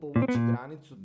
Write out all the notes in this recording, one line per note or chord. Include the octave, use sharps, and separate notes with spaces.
A#2
C4
B3
A#2